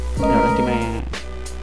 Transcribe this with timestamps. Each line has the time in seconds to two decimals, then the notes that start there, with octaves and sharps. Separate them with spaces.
0.19 G#3 A3 C#4 A#4 B4 D#5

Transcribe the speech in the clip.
la verdad es que me,